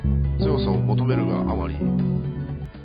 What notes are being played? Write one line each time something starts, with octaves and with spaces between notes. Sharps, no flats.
C#2
B2 G3
B2
F#3 C#4 E4
D2
C#3 F#3 B3
D2